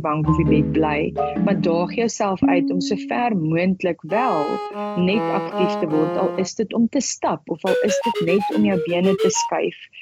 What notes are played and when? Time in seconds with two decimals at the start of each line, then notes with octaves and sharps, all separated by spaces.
0.24 D#2 D3 D#3 D#4 A5 C6
0.46 D#3 A3 C4 D#4 G#4 B4
0.75 G#4
1.16 G#4 A4 D5 F5 F#5 D#6
1.36 F3 F#3 G#3 D4 E4
1.63 D4
2.42 C#4
4.10 G#4
4.74 G#3
5.11 E3
5.52 G#3
5.91 F3
7.67 B4
7.88 C#5
8.03 A#5
8.15 G#4
8.27 G4
8.40 G#5
8.52 D#4
8.71 A#4
8.88 F4
9.03 G4
9.19 A4
9.35 A#5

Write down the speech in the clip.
bank of die bed bly, maar daag jouself uit om so ver moontlik wel net aktief te word al is dit om te stap of al is dit net om jou bene te skuif